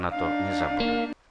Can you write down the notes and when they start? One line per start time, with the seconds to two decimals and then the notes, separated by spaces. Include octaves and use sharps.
0.11 D4 D#4 F5
0.80 A#3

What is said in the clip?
na to nezabudlo.